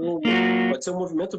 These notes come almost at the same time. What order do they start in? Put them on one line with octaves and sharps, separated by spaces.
A#3 F4 F#3 F#4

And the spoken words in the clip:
um, pode ser um movimento